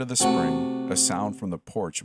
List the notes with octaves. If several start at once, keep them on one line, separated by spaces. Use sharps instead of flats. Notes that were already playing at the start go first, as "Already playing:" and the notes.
C3 A3 F#4 F#5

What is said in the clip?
to the spring, a sound from the porch